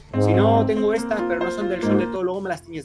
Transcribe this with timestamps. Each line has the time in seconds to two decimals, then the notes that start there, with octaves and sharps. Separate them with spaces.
0.14 G#2 C4
0.34 C4
0.56 C4
0.77 C4
0.98 A#3
1.19 F4
1.41 C5
1.61 F4
1.83 G#2 A#3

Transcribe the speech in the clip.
si no tengo estas, pero no son del sol de todo, luego me las tiñes